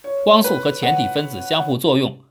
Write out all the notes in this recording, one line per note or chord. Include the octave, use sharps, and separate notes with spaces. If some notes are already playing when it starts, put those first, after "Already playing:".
C#5
B4
F#5
F#5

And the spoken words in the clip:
光束和前体分子相互作用。